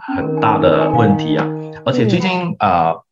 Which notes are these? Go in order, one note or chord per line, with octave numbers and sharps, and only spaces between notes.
C#4
D#3 A#4
G#5
A#4
A#4
G#5
F5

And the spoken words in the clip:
很大的问题啊。而且最近啊